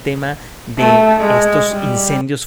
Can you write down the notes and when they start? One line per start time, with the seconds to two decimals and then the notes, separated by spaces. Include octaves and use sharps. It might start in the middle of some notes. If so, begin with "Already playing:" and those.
0.78 A3
1.19 G#3
1.70 G3